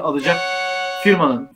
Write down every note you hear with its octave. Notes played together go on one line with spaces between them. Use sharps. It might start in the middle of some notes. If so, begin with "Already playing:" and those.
C#5 F#5